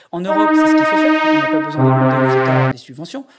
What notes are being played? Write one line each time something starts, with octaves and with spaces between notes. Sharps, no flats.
D#4
C3